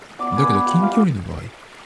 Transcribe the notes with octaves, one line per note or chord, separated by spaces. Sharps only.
B3 D5 D6
G#5
B3 B4 B5
F4 G4 G5
F4 F5